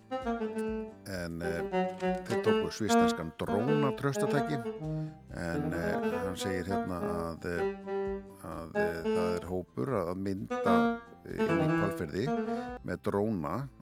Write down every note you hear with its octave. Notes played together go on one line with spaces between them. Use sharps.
C4
A#3
A3
A3
G3
G3
F#3
F#3
G3
A3
A#3
A#3
B3
A3
G#3
A3
A#3
A#3
A3
D#3
D3
D#3
E3
G#3
A#3
A3
B3
B3
A#3
G#3
G3
G3
G#3
A3
B3
A#3
A3
E3
D#3
E3
A#3
A3
A#3
B3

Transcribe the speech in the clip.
en þeir tóku svisnenskan dróna tröstatæki en hann segir hérna að, eh, að uh, það er hópur að mynda eh, inn í kvalferði með dróna